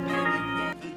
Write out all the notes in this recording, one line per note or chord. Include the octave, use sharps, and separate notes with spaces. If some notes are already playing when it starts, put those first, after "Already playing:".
Already playing: F3 C#4
D#5
G#4 C#5
A#4 D#5
A#4 D#5